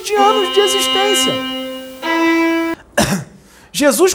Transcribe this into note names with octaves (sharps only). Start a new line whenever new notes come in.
C4
E4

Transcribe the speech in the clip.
de anos de existência. Jesus